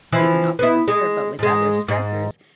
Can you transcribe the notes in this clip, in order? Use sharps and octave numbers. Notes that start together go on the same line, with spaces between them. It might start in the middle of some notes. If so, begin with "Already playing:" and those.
E3 F3 E4
B3 E4
G#3
G#2 G#3
G#2